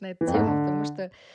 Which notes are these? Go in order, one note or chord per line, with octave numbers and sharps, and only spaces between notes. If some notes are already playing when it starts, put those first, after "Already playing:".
E3
F2
G#2
A3
D3